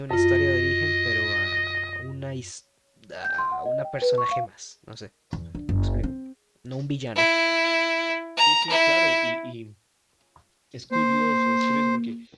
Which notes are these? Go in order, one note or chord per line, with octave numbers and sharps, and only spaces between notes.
F#2 F4 D#5
G6
C6
F#5
D#5
G5
B4
C#6
F5
E2
D3
F#1
C4
E4
A#5
E4
A#3 C5